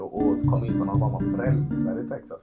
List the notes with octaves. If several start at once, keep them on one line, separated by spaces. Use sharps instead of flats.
A#3 D4
C3
G3 D4
C3
G3 D4
D3
A#3 D4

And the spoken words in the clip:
och kom in som någon form av frälsare i Texas.